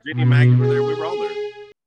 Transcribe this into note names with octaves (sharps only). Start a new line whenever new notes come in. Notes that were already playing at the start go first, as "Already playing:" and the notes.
B2
G#4